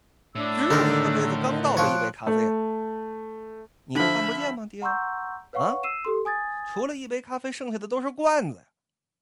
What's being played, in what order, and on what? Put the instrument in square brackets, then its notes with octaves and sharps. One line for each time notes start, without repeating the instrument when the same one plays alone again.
[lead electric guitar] A2 [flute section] D4 E6
[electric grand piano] D3 D#3 [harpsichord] D#4 A#4
[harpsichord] F3 C#5 [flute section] G5 F#6
[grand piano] A3
[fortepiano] D3 F3 [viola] E5 B5
[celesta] F#5 A#5 C6 C#6 E6 G6
B4 C#5 F5 F#5 C#6
E6 C7 D#7 E7
G4 A4 C6
G#5 D#6 G#6 A6